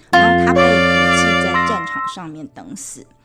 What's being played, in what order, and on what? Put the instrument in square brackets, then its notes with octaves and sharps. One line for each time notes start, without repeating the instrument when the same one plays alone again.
[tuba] F2 [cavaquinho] F4
[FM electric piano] C#5 D6 [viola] D5 F5
[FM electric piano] C6 E6 A#6